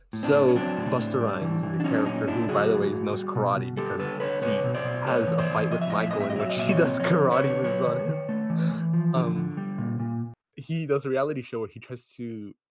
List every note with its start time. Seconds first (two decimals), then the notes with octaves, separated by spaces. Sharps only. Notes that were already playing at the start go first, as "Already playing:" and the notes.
0.13 A2
0.23 C4 D4
0.34 C4
0.49 C#4
0.55 F#3 C4 D4
0.77 A2
0.99 A2
1.20 G3
1.42 E3
1.63 E3
1.80 D4
1.84 F#3 C#4 D#4
1.96 D4
2.06 A#2 C#4 D#4
2.27 A#2 D4 E4
2.49 F#3 F#4 G#4
2.70 A2
2.91 A2
3.13 G3
3.35 B2
3.56 B2
3.77 G3 G4 A4
3.99 D3 A4 B4
4.20 D3 B4 C#5
4.42 G3 B4 C#5
4.64 B2
4.74 C5 D5
4.84 B2
5.07 A3 B4 C#5
5.27 E3
5.38 C5 D5
5.50 E3
5.71 F3 D#5
5.81 E5
5.90 A2 D#5
6.01 E5
6.11 C4 D#5
6.20 E5
6.30 D#5
6.36 F#3 E5
6.50 D#5
6.56 A#2 E5
6.69 C#5 D#5
6.79 C4
7.00 F3 C#5 D#5
7.21 D3
7.32 B4 C#5
7.43 D3
7.64 F#3 B4 C#5
7.86 D#3
8.08 D#3
8.29 A3
8.50 E3
8.71 E3
8.93 F3
9.15 D3
9.36 D3
9.57 G3
9.78 A#2
10.00 A#2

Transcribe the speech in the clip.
So, Busta Rhymes is a character who, by the way, knows karate because he has a fight with Michael in which he does karate moves on him. Um, he does a reality show where he tries to